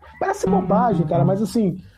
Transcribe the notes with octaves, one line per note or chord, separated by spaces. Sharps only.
F#3
F#3
D#3
C#3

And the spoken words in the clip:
Parece bobagem, cara, mas assim,